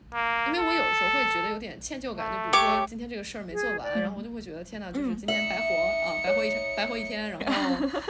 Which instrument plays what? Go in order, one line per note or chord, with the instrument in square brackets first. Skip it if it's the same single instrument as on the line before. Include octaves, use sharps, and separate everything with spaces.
[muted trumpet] A#3
A4
A3
[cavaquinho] G4 C#5 D6
[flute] G#4
D5
[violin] D#4 C#7 [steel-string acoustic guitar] E5 [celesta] F#7
[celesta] C#5